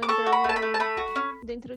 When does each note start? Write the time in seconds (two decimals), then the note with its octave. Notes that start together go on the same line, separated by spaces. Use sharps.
0.03 D6
0.09 A4 C#6
0.26 F#4
0.33 B5
0.44 A3
0.49 A5
0.56 B5
0.62 A3
0.74 A5
0.80 A3 B5
0.97 F#4
1.16 C#4